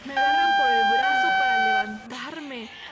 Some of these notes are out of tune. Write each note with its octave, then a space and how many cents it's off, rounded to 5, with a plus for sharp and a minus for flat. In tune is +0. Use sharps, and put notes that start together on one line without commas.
G5 +25
G5 -40